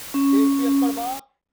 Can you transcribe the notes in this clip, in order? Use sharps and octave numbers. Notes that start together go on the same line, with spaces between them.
C#4